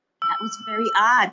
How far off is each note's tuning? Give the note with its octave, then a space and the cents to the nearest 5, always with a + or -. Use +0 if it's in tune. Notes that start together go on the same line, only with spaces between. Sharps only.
E6 +20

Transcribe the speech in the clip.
That was very odd